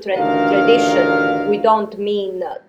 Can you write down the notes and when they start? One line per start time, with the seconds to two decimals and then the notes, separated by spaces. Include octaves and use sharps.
0.15 A1 D2 D#3 D4 A#4 F5